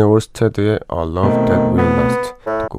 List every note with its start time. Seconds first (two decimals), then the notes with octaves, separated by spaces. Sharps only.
1.23 B2 D#3 A3 C4
1.77 B3
2.46 A2